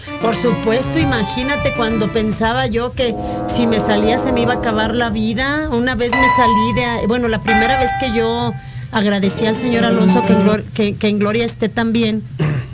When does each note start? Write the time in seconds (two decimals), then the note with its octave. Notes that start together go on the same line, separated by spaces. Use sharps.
0.07 D4
0.21 F3
0.36 B5
0.48 C#4
0.71 C#3
0.84 C#3
1.00 G4
1.17 A5
1.43 D5
1.61 D5
1.75 D3
1.91 E4
2.95 E2 G#2
6.13 B5
7.48 G4
9.23 D#2
9.37 A4
9.55 C4
9.73 G3
9.90 F#3
10.08 A5
10.23 G3
10.39 F#3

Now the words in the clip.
Por supuesto, imagínate cuando pensaba yo que si me salía se me iba a acabar la vida. Una vez me salí de, bueno, la primera vez que yo agradecí al señor Alonso que en, glor- que, que en Gloria esté también.